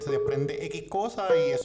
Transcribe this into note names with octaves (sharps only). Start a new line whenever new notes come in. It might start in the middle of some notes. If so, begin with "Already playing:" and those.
Already playing: A4
G#4
A4
B4